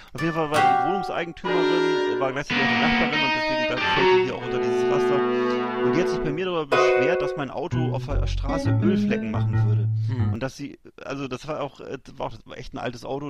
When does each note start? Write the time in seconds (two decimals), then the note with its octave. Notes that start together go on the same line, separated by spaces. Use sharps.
0.18 D5
0.54 F#4 G4 F5
1.45 D4 F#4 G#4 A#4 D#5 B5 G6
2.51 A#3 B3
3.13 D#4
3.78 G4 A5
3.97 F#4 A#5
4.39 B2 A3
6.72 F#4 B4 C5 D#5 F#5
7.72 B2
8.10 F#1
8.49 C#4
8.65 A2
8.82 G#3
9.10 A3
9.34 A2
9.53 A2
10.19 G#2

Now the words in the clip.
Auf jeden Fall war die Wohnungseigentümerin, äh, war gleichzeitig auch die Nachbarin und deswegen, da fällt die hier auch unter dieses Raster. Und die hat sich bei mir darüber beschwert, dass mein Auto auf der Straße Ölflecken machen würde. Hm. Und dass sie, also das war auch, äh, war auch das echt ein altes Auto,